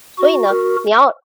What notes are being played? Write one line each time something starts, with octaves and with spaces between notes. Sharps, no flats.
F#4
F#4 A#4